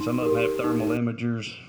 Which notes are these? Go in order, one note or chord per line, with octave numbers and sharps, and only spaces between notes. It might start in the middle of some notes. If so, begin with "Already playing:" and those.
Already playing: D#4 C6
G4 A#4
D#4